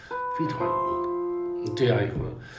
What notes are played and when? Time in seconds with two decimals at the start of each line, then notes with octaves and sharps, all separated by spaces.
0.11 B4
0.60 F3 C5 E5 D#6